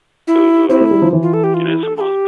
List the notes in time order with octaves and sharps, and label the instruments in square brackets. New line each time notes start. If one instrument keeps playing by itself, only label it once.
[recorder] E4
[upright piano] C4 [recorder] E4
[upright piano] A3
G3
F3
E3
[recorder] F4
A4
G4
F4
E4
A4
A4
G4